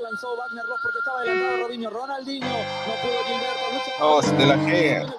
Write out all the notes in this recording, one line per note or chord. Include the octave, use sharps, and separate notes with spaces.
F6
F#4
G1 C5 G5
G2 D3 D#4 B4